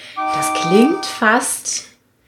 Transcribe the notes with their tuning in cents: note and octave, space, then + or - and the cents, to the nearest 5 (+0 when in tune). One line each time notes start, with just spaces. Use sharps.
D#4 +0 G5 -30 D6 +0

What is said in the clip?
das klingt fast,